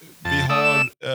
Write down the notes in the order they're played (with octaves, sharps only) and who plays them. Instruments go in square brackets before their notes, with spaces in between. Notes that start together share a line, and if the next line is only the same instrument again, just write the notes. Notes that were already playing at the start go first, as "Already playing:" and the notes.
[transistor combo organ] F2 A5 [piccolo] A6
[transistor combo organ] A3 D5 E5 [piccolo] D#6
[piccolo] E7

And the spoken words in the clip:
vi har,